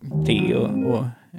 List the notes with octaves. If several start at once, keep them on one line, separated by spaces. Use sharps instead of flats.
D#2
F#3
D#7
G#2
C4
A#4